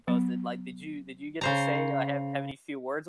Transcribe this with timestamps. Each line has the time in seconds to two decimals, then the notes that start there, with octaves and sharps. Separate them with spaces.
0.08 F#3 B3
1.41 C#3 C5 A#5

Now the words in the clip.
posted, like did you did you get to say like have have any few words